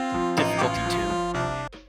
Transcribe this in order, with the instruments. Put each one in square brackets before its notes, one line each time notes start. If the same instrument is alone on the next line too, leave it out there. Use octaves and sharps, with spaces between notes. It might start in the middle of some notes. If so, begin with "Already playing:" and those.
Already playing: [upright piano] C4 [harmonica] F4
[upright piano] F3
[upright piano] A1 [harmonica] D#4
[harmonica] G4
[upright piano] A1 [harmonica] F4
[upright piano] F3
F3
[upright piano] C2 [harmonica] D4